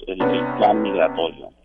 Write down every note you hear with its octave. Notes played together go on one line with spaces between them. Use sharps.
C3 B3 C#4 D4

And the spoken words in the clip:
el, plan migratorio.